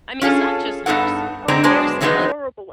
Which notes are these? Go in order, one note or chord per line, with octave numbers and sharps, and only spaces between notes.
C#4 F4 G#4 A4
G2 B3 D#4 A4 F#5
D3 G#3 C4 D4 D#4 A#5
F#3 G#3 B3 D4 G#4 C5
D#3 E3 F#3 G#3 B3 D#4